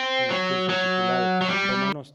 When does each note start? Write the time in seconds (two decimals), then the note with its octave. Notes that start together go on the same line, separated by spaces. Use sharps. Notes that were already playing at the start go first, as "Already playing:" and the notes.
Already playing: C4
0.31 F#3
0.69 F#3
1.42 F#3
1.49 G3